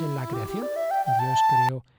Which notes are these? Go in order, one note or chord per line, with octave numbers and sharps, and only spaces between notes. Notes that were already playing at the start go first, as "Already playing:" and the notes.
Already playing: E4
G4
G4
D5
E5
G5
G5
A5